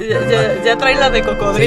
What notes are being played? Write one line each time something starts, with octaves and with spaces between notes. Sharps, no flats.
D2 C5
D3 F3
D5
D2 C5
D3 F3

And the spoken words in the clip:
Ya, ya- ya trae la de cocodrilo.